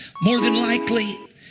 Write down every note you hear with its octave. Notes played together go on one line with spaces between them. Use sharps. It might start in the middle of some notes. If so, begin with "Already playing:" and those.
C#6
C#4 E4 G#4 B5